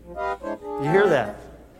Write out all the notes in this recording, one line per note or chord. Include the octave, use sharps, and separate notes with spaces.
F3
G4 B4 D#5 F5
G#3 D4 E4 C5 C#5
D4 G#4
A3 C#4 F#4 E5 G5 A5
G#3 D#5